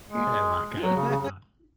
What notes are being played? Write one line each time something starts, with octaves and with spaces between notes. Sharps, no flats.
G#3
F#3
C#3
C#3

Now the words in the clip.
Eh, ma che... dai.